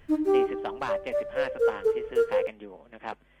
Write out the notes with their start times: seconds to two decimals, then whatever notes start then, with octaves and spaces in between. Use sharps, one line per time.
0.09 D#4
0.25 G4
0.88 D5
1.12 D5
1.36 C5
1.60 A#4
1.84 A4
2.16 A#4
2.32 C5